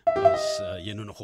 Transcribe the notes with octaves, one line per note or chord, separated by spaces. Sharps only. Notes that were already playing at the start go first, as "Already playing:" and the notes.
E5
G4
E5
D#5